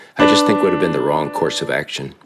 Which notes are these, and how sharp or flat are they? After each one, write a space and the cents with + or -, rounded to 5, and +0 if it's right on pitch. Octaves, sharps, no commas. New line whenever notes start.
D4 +0 B4 +10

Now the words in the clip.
I just think would have been the wrong course of action.